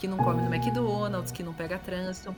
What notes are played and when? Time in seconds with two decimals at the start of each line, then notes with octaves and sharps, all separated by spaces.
0.19 B2 A#3 G#5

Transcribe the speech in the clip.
que não come no McDonald's, que não pega trânsito.